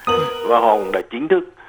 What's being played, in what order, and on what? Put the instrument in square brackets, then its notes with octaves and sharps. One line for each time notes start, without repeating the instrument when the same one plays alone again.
[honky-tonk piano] B3 A#4 F#7 [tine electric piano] D#6